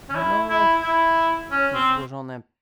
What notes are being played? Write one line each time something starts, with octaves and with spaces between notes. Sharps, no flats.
C#4
E4
E4
E4
C#4
C4